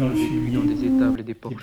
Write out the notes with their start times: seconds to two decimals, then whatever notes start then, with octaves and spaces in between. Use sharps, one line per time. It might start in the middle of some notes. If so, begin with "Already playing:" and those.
0.11 D#4
0.55 D4
0.77 C4